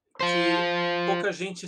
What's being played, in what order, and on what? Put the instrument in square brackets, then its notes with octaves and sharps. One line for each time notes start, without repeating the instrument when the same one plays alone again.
[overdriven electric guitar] F4 C5